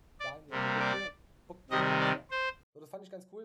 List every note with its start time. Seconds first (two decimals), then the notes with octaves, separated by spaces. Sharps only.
0.20 D5
0.51 C3 G3 A#3
0.80 D5
1.70 C3 D#3 G3 D#5
2.00 D5
2.31 C5